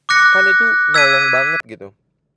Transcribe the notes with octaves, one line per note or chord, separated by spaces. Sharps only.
D6 F#6 A#6 C#7
E6 G#6 B6 D#7